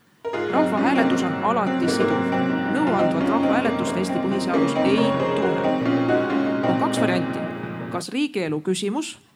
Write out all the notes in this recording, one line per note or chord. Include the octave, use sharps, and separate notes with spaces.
A#4
G#2 F4 G#4
F#3
C4 D#4
F#3
C#4 F4
F#3
C4
G#2 A#3
F#3
F#3
F#3
F#3 C4
G#2
A#3
G#2 A#3
F#3 C4
F#3 C4
G#2
G#2
F#3 F4
G#3 C4 D#4
F#2
C#4 F4
F#2
C4 D#4
G#3
F#2 A#3
F3
A#3
F#2
C4
G#3
F3 C4
G#3
A#3 C#4
C#3
C4 D#4
F#2
C#3 A#4 C#5
F3
G#4 C5
C#3
F#4 A#4
G#3
F3 C4 D#4
A#2 C#4 F4
A#2
D#4 F#4
G#3
G#3 C#4 F4
G#3
A#2 C4 D#4
G#3
A#2 C4 D#4
G#3
F3
G#3
F3
A#2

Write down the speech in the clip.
rahvahääletus on alati siduv, nõuandvat rahvahääletust Eesti põhiseadus ei tunne. on kaks varianti, kas riigielu küsimus,